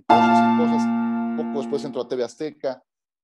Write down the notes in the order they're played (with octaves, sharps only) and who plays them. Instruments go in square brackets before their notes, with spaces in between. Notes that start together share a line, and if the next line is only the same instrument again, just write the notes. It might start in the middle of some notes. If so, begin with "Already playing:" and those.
[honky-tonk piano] A#2 F5 A5